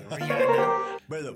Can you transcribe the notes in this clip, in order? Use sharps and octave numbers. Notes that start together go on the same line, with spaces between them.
F4
C#5
C5
A#4
G4